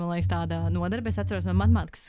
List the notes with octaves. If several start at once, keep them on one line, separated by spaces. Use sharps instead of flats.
F#2
F#2
F#2
F2